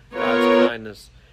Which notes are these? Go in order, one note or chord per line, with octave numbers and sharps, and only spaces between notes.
B3 F4 A#4 C#5